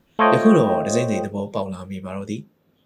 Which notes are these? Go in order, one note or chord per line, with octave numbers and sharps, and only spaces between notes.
A3 F4 C5 C#5 D#5 G5